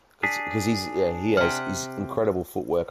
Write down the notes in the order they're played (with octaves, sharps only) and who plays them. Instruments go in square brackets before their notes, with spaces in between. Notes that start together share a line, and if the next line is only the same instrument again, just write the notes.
[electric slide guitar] D4 G#4 [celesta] B6
[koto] C3 F#5 [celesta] F6